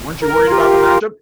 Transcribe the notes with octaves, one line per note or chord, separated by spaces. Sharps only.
A#4
F4
G4
A#4